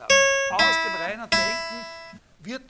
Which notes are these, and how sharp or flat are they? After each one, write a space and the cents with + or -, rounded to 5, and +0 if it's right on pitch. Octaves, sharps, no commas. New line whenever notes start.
C#5 -20
E4 -20
E4 +5